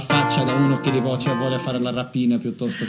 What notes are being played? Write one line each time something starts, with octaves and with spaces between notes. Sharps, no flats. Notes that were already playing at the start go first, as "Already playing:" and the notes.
A#2 A#3 D4
F3
A#2
F3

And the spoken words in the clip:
faccia da uno che li voce voglia fare la rapina piuttosto